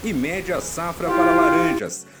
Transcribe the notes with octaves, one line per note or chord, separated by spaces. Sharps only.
E4 F4 G4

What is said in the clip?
e média safra para laranjas,